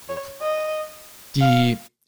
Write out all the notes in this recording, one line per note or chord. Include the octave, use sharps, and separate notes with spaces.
C#5
D#5
F5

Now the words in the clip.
grob. Die